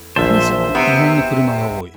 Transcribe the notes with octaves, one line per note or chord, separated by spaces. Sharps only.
A#1 C5 E5 A5
C3 B3